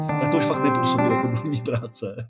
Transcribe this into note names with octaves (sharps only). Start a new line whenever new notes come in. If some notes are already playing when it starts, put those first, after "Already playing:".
Already playing: D#3
D3 D4
G3
C3 C4
F3
G3 D4
C4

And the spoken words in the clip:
Tak to už fakt nepůsobí jako důlní práce.